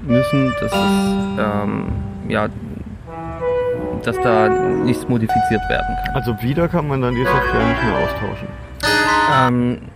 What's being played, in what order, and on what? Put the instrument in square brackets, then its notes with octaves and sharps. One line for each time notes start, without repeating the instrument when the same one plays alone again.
[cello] D5
[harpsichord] G3 F5
[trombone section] E3
B4
B1
F#4
D#2
[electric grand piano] F#5
[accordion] B5
F#3 A3 B3 F4 B4 C#5
F#4 G6
C#4 C#5 E5 F5 G5 B5
C3 E4 A5 G6
D5
[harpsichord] D4 D#4 G#4 [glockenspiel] F#6 A6
[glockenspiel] A#5 C6 B6
E6 F#7